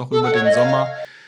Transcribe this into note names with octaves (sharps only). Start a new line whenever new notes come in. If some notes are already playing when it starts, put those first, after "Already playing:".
A4
F#5
C#5
D#5
F5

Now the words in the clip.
auch über den Sommer